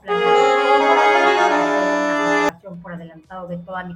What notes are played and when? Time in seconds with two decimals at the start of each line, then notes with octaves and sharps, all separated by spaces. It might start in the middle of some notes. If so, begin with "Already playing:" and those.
0.10 A#3 G#4
0.25 C#4
0.34 C4
0.57 C#4
0.80 D#4
0.88 E4
0.95 C#4 D#4
1.14 F4
1.26 F#4
1.36 D#4 F4
1.49 D4 E4
2.19 G#4